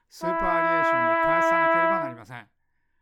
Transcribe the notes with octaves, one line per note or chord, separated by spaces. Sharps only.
E4